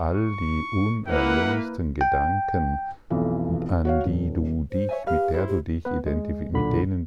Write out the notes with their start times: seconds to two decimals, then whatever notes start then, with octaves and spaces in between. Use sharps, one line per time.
0.14 C#6
1.07 A#3 E4 B4 F#5
2.01 G5
3.10 B1 F2 E3
3.85 F#4 C#5 F5
4.06 D#1
4.71 C5
4.89 C#5 E5 G#5
5.06 G4 B4 F5
5.34 E4 C5
5.48 G4
5.85 B3 B4
6.06 G#3
6.53 B1 A#2 D3 B5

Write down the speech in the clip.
all die unerlösten Gedanken, an die du dich, mit der du dich mit denen